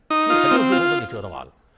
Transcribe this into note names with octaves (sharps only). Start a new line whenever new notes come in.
D#4
F4
C4
F4